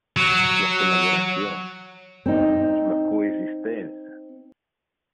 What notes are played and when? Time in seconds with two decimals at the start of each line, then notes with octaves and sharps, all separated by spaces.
0.17 F#3
2.26 C4 D#4